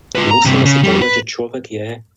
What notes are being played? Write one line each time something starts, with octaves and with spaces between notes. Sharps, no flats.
F4 B4
A#5
G2 C3
C#3
F2 G3
B4